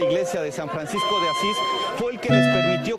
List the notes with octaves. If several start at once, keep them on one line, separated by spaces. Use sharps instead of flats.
C5
C6
C#3 B3 E5 A6